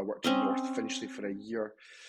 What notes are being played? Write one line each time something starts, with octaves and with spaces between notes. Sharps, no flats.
C4 C#4 D#5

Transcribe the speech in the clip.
I worked in North Finchley for a year,